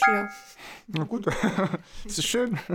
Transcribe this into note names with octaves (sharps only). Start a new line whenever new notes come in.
G5 D#6 F6 G#6 C7 C#7